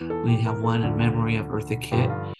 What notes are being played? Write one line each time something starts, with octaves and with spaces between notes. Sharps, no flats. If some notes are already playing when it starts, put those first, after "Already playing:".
Already playing: E2 E3
A4
G4
A#4
A4
D2 D3 F3
G2 D3 F3 G4
F4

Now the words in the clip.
We have one in memory of Eartha Kitt